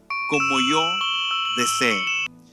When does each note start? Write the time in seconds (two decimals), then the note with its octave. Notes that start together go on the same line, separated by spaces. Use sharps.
0.10 C#6 D7
0.34 E7
0.40 E6
0.56 F#7
0.70 E6
0.79 F#7
1.01 C#6 G7
1.31 E6
1.45 F#7
1.61 E6
1.91 C#6 C#7
2.07 E7